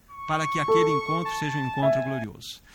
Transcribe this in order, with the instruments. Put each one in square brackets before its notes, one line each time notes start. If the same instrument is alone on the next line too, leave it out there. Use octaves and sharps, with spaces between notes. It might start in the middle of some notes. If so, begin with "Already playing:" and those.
[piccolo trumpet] C#6
[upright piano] A4
[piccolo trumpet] A5
[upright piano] E5 [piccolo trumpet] G#5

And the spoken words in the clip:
para que aquele encontro seja um encontro glorioso.